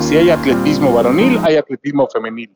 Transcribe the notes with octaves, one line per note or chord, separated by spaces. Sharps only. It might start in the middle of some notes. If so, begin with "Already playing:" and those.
Already playing: D#2 D#3 A#3 C#4 F4
A#2 G3 C4 F4
F3 G#3 D#4